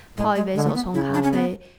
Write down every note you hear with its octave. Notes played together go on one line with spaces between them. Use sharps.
A2 G#3
G#3
D3 G#3
A3
B3
C#3 E4
D4
C#4
B3